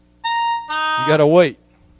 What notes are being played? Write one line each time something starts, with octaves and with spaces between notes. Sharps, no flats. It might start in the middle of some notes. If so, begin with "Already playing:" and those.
A#5
D#4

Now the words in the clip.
You got to wait.